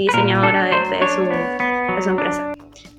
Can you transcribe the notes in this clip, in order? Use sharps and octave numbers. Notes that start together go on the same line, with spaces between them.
B4
A#2 A#4
D4 A4
F#3 C5
D4 C#5
B3
B3
F#3
D4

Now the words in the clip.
diseñadora de, su, empresa.